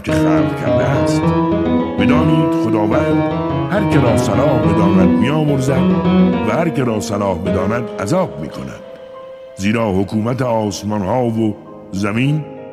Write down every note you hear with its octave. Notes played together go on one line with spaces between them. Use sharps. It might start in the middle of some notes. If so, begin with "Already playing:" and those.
D#3
C#3
B2
C#3
D#3
D#3
E3
G#3
B3
C#4
B3
D#3
E3
D#3
D#3
E3
C#3
D#3
C#3
B2
C#3
C#3
D#3
E3
F#3
B3
G#3
E3
F#3
E3
F#3
B3
A#3
G#3